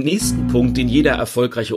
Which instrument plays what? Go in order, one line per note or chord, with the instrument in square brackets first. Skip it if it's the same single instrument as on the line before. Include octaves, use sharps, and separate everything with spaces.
[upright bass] A#1 B3